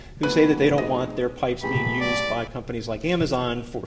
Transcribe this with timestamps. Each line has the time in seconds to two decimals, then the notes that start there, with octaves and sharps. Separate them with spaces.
0.23 F1 E3 A#3 B3 B4 B5
0.78 D4 G#4 C5 D#5
1.63 A1 B2 G4 G#4 B5
2.00 F#3 A3 D5